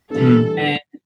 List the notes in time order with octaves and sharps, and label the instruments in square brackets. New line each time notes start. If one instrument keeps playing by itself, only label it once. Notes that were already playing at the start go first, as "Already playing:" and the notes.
[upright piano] A2 E3 G3 B3 D4 [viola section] A4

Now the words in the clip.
Hmm. and